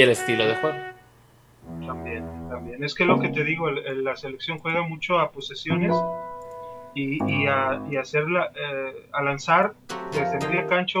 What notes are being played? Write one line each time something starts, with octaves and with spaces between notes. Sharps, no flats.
F#4
E2
C#3 G#3 A#3 B3
F3
B4 E5 B5
G#1
F#3 A3 C4 F#4 G4
F2 F3 A3 F4 A#4
D#3 G4 D#5 F5 G5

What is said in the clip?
el estilo de juego. También, también. Es que lo que te digo, el- la selección juega mucho a posesiones y, y a, y hacerla, eh, a lanzar desde media cancha